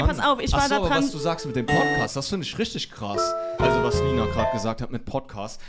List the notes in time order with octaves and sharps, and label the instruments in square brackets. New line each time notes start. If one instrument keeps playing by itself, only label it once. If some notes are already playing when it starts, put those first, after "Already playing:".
[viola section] A4
[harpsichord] D3 [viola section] E3 C#4 D4 [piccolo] A#6
[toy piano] F4 A4 E6 [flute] E5
[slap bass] A1 C#3 [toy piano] F#4 E5 [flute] G#4 [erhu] A#4
[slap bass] E2 C#3 G3 [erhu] C5
[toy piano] D#5 E5 A5